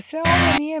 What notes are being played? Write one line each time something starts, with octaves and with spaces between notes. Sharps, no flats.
F2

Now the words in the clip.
sve ovo nije